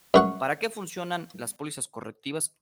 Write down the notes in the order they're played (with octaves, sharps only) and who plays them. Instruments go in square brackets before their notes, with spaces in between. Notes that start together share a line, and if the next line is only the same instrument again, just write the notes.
[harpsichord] F#2 F#4 F#5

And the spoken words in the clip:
¿Para qué funcionan las pólizas correctivas?